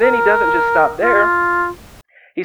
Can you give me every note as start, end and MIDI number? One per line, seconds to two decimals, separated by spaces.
0.02 0.91 70
1.03 1.68 65